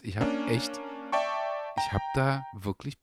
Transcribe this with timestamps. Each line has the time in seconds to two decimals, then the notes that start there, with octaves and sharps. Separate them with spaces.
0.21 A#3 C#4 D4
1.12 D5 E5 G5 A5 C#6
1.78 G5 A#5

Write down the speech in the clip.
ich habe echt, ich habe da wirklich